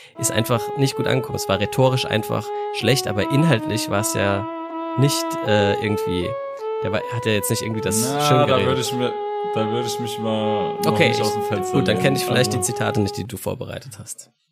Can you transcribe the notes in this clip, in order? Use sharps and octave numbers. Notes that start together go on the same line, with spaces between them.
E4
G#4
A4
G#4
G#4
F#4
E4
D#4
E4
E4
G#4
A4
C#5
A4
B4
B4
A4
A4
G#4
G#4
G#4
F#4
F#4
G#4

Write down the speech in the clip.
ist einfach nicht gut angekommen. Es war rhetorisch einfach schlecht, aber inhaltlich war es ja nicht äh, irgendwie, der war, hat ja jetzt nicht irgendwie das Na, schön geredet. Da würde ich mir, da würde ich mich mal noch okay, nicht aus dem Fenster Gut, dann kenne ich vielleicht also, die Zitate nicht, die du vorbereitet hast.